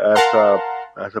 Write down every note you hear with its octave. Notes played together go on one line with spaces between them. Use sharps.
A#4 F5 F#5 A5 A#5 C6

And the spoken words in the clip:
essa essa